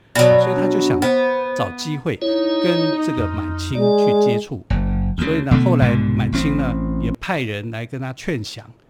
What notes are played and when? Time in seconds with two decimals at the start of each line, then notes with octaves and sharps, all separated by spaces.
0.15 B2 F#3 D5
0.56 D4
1.02 B3 C5
2.22 D#4 E4 C#5
3.17 F2
3.75 G#3 D5
4.70 F#1
5.18 D2 C#3
5.51 B2 D3 A3
5.82 C2 G#2 B2 D3
6.32 A1 C4